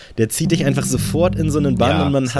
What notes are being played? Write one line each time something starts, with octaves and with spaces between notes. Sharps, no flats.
C3 D#3 F3 G3
B1 G#2 D#3 G3
F#3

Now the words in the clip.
der zieht dich einfach sofort in so einen Bann Ja, und man safe.